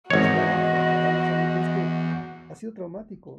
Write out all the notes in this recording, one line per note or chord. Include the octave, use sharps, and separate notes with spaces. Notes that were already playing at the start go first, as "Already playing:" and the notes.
G#1 E2 F#4 C#5 D#5